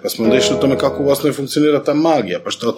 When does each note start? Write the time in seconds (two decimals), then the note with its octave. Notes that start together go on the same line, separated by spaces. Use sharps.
0.24 F2 E3 G#3